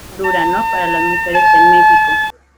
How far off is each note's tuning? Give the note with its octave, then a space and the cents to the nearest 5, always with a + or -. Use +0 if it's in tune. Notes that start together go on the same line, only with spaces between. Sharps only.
A5 +45
A5 -35